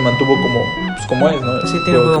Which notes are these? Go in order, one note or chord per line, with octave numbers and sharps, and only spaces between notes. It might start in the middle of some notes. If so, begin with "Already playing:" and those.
Already playing: B5
C#2
B2 F#3 B3
G#2
F#3 E4
F#5
G#2 G#5
G#5
F#3 E4 F#5
C#6
G#2 E6
E3 C#4 F#4
G#2